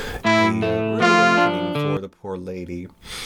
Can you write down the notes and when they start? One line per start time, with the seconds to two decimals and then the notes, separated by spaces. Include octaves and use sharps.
0.24 A2 E4
0.62 A3
1.00 F3 F4
1.37 D4
1.75 D3